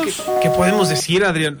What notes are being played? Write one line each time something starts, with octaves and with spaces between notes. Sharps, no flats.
D#5
F#4
F#5